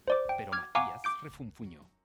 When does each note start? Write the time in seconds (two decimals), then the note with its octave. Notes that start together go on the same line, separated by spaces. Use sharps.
0.08 C5 D5 D6
0.29 G5
0.52 D6 F6 G#6
0.75 F5 F#5 G#5 A#5 C#6 D6
1.04 D6 G6 D7